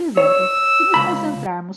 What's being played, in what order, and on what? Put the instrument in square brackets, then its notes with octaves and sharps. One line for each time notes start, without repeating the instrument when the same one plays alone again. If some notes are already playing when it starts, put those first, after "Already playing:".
[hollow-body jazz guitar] C#5 [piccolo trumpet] E6
[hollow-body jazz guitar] C#2 B5